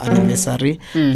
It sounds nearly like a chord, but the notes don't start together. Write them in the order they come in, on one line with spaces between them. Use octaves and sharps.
A#3 F#3 G3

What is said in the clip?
anniversary. Mm.